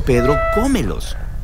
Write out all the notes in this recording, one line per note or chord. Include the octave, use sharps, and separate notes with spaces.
E5